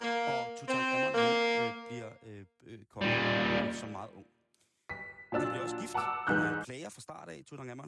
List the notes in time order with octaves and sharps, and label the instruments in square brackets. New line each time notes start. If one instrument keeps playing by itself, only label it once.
[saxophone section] A#3
C4
A#3
[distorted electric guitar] A#2 G3
[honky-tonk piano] B6
A#2 F#3 D4 E6 A6
F#5 A5 A#5 D6 E6
E2 G#2 E3 D#4 F#6 G6